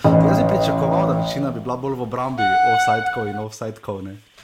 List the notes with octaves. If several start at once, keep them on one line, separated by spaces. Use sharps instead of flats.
A1 D#5
F#5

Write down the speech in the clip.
jaz bi pričakoval, da večina bi bila bolj v obrambi, offside-kov in offside-kov